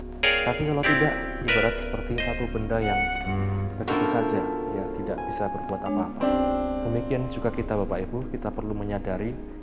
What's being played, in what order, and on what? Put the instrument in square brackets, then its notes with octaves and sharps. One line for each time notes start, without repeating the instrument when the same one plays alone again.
[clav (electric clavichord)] G#4 A#4 C#5 D5 F5 G5
C4 E4 G4 D5
A#4 B4 D5 E5
C5 D#5
[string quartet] F#5
G2
[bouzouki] A2 F3 A#4 [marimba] C#4 D4 [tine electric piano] F#4 A4 A5
[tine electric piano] G#5
[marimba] G#3 D4 C#5
[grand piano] C4 D4 G4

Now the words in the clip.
Tapi kalau tidak, ibarat seperti satu benda yang begitu saja ya tidak bisa berbuat apa-apa. Demikian juga kita Bapak Ibu, kita perlu menyadari